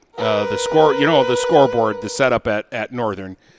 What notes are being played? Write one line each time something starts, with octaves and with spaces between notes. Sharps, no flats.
A#4 B4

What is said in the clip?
Uh, the score, you know, the scoreboard, the setup at, at Northern.